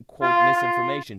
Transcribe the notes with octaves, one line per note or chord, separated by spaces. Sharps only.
F4
F4